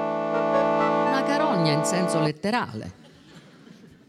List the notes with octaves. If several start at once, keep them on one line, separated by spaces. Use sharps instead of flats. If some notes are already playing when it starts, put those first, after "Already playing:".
Already playing: E3 A3 D4
A#4
C#5
E5
A5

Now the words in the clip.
Una carogna in senso letterale.